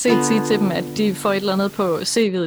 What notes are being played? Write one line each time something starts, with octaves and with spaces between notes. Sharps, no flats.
D3 B3 F4